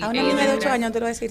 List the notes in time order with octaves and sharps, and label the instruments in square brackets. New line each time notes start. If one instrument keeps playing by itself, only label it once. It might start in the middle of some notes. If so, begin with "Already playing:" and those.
[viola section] A3 D4 A4 C5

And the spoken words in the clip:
A una niña de 8 detrás. años te lo voy a decir.